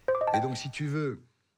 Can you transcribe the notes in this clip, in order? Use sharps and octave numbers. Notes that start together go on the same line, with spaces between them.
C5
D6
D#5
A5
G5